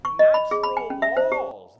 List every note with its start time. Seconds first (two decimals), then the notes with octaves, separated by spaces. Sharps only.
0.05 C#6
0.19 D#5
0.34 B5
0.51 G#4
0.63 B5
0.77 G#5
0.90 C#4
1.02 E5
1.17 C5
1.32 G4